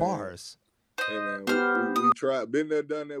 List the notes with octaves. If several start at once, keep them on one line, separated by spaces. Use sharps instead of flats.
C5 D#5
B3 G4 B4 C5 F6
D#6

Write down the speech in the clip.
bars. Hey man, we, we we tried, been there, done that.